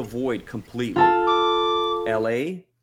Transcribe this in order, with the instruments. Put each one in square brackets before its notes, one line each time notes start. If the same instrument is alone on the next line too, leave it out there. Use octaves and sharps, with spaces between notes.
[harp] F4 A4 A5
[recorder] D6